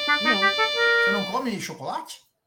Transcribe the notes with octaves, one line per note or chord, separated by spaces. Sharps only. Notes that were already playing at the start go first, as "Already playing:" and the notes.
Already playing: D5
D4
D#4
G4
A4
A#4